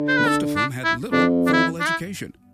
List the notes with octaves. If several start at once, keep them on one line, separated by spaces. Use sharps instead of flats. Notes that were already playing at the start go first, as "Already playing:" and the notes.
Already playing: D3
C5
B4
A4
D4
E4
F2 D4
D4
E4
D4
E4